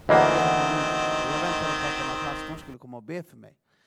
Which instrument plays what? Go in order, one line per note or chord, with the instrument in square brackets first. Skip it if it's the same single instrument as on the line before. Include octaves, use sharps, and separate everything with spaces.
[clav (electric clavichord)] D2 E3 A#3 [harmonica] D#3 C4 [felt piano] D#5 F#5